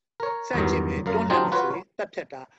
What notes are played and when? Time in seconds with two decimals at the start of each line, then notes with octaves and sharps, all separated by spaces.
0.20 A#4 C#5
0.54 E2 G2 D#3 F#3
1.06 F#2 A#4 F5
1.30 F#3 C4 D4 D#4 F4 G4
1.52 F4 F#4 B4 C#5